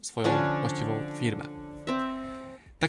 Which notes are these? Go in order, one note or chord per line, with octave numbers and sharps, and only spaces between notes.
D3 F3 C#4 D4
C4 E5